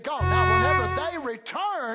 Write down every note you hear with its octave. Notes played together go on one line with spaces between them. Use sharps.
F1 F#4